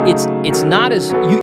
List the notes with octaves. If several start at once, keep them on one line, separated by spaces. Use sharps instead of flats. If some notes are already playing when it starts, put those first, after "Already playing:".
Already playing: C#3 F#3 A3 D#4 G#4
D#3 F#3 C#4 F#4 A4
F#3 B3 F#4 A4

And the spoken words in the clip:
It's it's not as you.